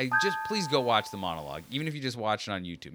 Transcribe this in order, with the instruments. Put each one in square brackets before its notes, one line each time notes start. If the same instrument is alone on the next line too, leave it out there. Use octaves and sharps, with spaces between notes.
[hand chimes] A5 [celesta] D#6 G6 G#6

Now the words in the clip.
I just please go watch the monologue, even if you just watch it on YouTube.